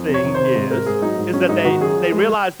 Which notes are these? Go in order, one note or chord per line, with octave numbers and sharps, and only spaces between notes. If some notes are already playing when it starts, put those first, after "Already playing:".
Already playing: F2
C3
C#5
D#3
C5
C3
G#2
G#2 A#4
G#2 G#4
F#3 D#4
G#2
F#3 C#4
G#2 D#4
D#3 F#4
F#2 G#4
F3
G#3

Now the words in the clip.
thing is is that they, they realized